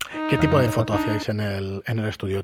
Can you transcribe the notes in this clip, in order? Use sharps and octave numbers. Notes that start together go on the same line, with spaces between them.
D#4
D4 D#4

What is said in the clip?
¿Qué tipo de foto hacíais en el, en el estudio?